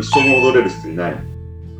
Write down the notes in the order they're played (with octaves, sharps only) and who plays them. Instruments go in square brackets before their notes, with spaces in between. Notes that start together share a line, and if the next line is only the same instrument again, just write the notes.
[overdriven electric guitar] A5